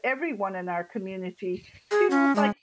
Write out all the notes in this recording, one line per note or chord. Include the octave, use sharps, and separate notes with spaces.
G#4
C#4
G#3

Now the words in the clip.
everyone in our community feels like